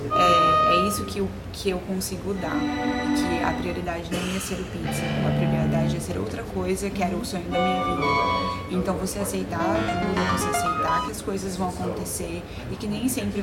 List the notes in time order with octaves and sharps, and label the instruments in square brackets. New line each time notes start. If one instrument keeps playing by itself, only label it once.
[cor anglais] D#5
[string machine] B3 D4 B6
[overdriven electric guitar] D2 G5
[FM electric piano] C#4 C5 [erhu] F#5 [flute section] D6
[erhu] B5 [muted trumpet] C#6
[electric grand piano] E4
C#2
F5
G#3
F#2
D6
G#4
F5
D#6
B5